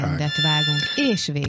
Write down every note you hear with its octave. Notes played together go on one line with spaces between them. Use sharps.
F6 A6